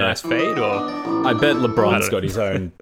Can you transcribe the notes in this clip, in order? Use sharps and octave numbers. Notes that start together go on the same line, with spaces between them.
E3
D#5
B3
D4
D5
A1
D4
E4
A4
F#3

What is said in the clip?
nice fade? Or I bet LeBron's don't got his own.